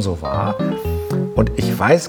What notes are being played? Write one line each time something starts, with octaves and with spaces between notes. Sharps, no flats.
D#5
G#2 D5
C5
E3 G3 C4 D#4 D5
A4
E2 G#4
C#3 F#3
A#1
A#2 F#3 A#3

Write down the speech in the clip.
so war. Und ich weiß